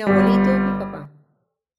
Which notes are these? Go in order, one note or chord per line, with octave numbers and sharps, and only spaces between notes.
G1 G3